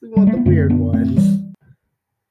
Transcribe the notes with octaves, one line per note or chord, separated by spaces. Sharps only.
G3
A3
B3
F#2 D3 A3 C4
C4
B3 D4
A3 C4
E3 G3